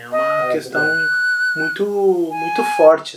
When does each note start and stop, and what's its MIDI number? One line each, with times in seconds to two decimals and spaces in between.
0.12 0.50 75
0.74 1.74 90
2.30 2.85 80